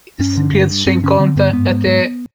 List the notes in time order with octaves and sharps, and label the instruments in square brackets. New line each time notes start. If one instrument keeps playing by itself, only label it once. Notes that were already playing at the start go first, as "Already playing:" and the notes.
[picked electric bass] G2 C#4
D3
G2
G2
G2 C4
D3 C#4
D3 C4
G2 B3
G#2 B3
G#2
G#2